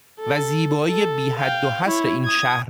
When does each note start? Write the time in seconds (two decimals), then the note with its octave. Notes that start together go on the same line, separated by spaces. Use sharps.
0.20 A4
0.89 A4
1.39 F5 G5
1.85 E4 C#5
2.25 D#6 G#6